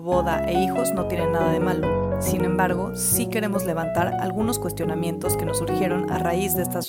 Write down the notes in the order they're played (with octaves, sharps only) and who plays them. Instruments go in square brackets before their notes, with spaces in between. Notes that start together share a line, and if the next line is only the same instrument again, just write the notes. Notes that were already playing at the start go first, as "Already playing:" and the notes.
[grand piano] C#2 G#5
E5
C#3 F#3 F#5
E5
F#1 D#5
B4
E2 D#3 F#3 B4
A#4
F#1 B4
C#5
E2 D#3 F#3
A#4
B1
A#2 F#3
B1 C#5
E5
A#2 F#3
F#5
G#1 G#4
F#2 D#3 G#4
G#1 G#4
B4
F#2 D#3 F#4
G#4
E2 F#4
B2 F#3